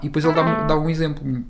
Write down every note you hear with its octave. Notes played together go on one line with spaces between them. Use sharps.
B3
E4
A4
C4
A3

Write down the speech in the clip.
E depois ele dá, dá um exemplo